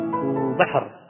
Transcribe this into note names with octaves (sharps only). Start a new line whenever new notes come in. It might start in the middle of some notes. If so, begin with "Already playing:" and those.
Already playing: B1 A2 E3 C#4 E4 E5
B4 B5
A4 A5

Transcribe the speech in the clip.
وبحر